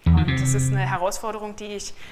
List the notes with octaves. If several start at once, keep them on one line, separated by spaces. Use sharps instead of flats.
E2
D#3
C3